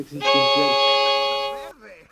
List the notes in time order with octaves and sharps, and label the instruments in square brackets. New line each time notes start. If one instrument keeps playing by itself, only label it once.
[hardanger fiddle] G#4 C#5